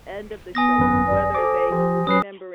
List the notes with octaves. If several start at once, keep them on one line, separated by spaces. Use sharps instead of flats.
B3 G#5 D#6 A#6
G#1 F#2 B4
D5
A4 C5 D6
F3 G4 C5
F#3 C#4 B4 D#6 C7